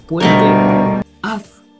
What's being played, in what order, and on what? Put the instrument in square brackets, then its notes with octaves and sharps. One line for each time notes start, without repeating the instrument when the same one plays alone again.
[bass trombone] D2 [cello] B2 G3 [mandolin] A3 D#4 A#4